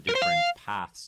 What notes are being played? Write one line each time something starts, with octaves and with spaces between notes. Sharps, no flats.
A#4
C5
F5